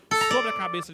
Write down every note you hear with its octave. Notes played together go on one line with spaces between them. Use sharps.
A4
A#5
D5